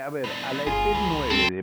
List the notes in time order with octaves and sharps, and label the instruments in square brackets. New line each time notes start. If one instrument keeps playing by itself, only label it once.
[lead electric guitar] B2 D4
[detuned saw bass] G1 [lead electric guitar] F4 [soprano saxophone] G#4
[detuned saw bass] C#2 [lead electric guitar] G2 E3
[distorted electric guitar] C4 [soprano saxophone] A4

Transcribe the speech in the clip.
a ver, a la EP 9 de